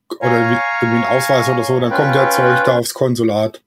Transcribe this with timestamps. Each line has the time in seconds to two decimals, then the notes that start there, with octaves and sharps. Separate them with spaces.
0.22 C#5 F5 G#5 A#5 C#6
1.91 C#4 F4 B4 G5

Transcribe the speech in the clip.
oder wie, irgendwie ein Ausweis oder so, dann kommt der zu euch da aufs Konsulat,